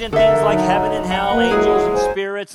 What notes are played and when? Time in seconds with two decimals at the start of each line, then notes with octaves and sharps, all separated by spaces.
0.13 D3 A4 A#4 E5
0.48 F#3 D#4
1.11 F#5 A#5
1.31 A#3 B4
1.51 F#3 G#3 E4 G#4
1.95 C5 G#5